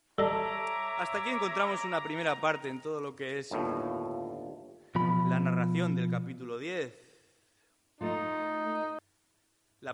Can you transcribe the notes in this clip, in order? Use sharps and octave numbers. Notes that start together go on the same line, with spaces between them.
G3 A4 C#5 D#5 E5 A#5 D6
G1 D#2 A2 F4
B2 F3 B5
A3 D#4 F4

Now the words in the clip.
Hasta aquí encontramos una primera parte en todo lo que es la narración del capítulo 10. La